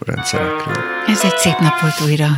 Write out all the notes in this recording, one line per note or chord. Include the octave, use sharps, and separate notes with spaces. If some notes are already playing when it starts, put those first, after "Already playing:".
F2 F#5
D#3
D2 D3 C4 F4
B4 E5
G#2 F#4 F#5
F4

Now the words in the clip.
rendszerekről. Ez egy szép nap volt újra,